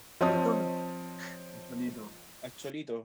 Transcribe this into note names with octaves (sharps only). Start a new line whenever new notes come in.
F3 C4 C#5 D#5 A5 D#6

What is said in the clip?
del Tono. El Cholito. El Cholito.